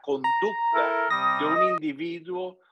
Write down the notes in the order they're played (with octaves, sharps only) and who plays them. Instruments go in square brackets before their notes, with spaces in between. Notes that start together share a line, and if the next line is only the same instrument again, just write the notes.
[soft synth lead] A#5
[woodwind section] E4 A4 A#4
[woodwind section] C3 G3 D#6 [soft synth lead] A#6
[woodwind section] D#5